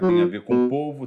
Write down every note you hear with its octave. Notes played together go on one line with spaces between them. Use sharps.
F#3
F3
B2